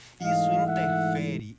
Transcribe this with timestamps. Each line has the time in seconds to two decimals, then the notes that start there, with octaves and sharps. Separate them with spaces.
0.21 G#2 E3 A3 D#5 F5
0.66 E5 F#5